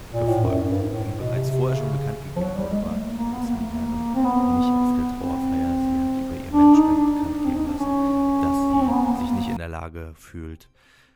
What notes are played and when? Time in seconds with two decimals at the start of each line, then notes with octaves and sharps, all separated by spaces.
0.13 A#2
0.29 A2
0.43 F#2
0.58 F#2
0.70 G2
0.81 G#2
0.92 A2
1.04 A2
1.19 B2
1.35 C3
1.50 C3
1.73 C#3
2.36 F3
2.41 F#3
2.56 G3
2.71 G#3
2.82 A#3
2.87 A3
3.02 A#3
3.17 A#3
3.33 B3
3.45 A#3
3.57 A3
3.68 A#3
4.15 C4
4.24 B3
5.16 C4
6.52 D4
6.75 D#4
6.98 D4
7.21 D4
7.44 C4
7.55 D#4
7.67 D4
7.78 C#4
8.74 C#4
8.81 C4
8.88 A#3
8.92 B3
9.04 A#3
9.15 B3
9.27 A#3